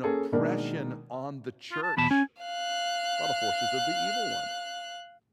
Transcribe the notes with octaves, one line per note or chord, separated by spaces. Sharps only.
A#3 C#4 G#4 A4
B2 D#3 G#3 A#3 D4 A#4
F4
A5
E2 B2 A5 B5
C#4 G#5
F5 F#6